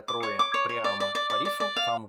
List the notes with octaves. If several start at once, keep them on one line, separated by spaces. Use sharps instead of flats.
D6
C#5
D6
C#5
C#5
D5
D5
D5
D5
D5
D5
F5